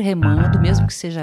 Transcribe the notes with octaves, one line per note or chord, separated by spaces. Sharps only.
G#2
D#1 F#2
G#1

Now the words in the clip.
remando, mesmo que seja